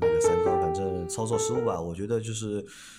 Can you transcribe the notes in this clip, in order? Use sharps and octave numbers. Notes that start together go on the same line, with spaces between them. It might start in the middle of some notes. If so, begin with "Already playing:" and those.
A#4
A4
G4
A4
A#4